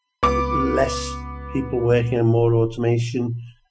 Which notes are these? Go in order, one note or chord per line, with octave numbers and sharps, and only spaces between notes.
C#2 B3 D6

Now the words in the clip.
less people working and more automation,